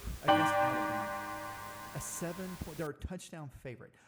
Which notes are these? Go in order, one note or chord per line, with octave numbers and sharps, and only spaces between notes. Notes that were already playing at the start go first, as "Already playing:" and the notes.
G#2 D5 G5 F#7